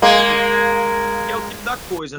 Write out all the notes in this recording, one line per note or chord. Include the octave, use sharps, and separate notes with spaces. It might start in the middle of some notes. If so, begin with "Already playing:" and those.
G#3 A#3